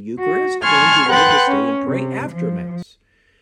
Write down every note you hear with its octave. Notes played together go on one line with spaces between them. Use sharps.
F#4
G#5 A5 C6 C#6 F6 G#6
B4 F#5 G5 C6 F#6 A6
C#4
C3
F3